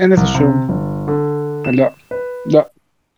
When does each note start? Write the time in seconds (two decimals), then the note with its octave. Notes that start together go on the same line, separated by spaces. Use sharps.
0.17 C2
0.35 C3
0.69 G1
1.08 D3
1.65 E7
2.11 B4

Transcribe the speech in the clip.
אין לזה שום, לא, לא,